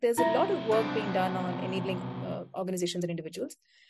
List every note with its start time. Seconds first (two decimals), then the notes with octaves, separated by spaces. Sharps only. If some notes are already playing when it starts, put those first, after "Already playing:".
0.18 C3 F#3 E4 F4 E5
0.71 G2 B2 D4 C5 D5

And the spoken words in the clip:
There's a lot of work being done on enabling uh, organizations and individuals,